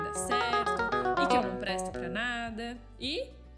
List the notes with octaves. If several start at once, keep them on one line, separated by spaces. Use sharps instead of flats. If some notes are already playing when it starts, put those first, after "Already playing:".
Already playing: G#4
F#3
G#4
B2 A#4
G#4
F#3 G#4
A#4
B2 G#4
F#4
F#3 F4
B3
B2
F#3
B2